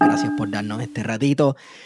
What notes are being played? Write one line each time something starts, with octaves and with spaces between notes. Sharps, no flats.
D4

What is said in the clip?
Gracias por darnos este ratito.